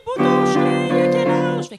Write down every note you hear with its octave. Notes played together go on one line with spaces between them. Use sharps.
D3 F#3 B3 D4 F4 G4
D3 F#3 B3 D4 F4
D3 F#3 B3 D4 F4 C5
D3 F#3 B3 D4 F4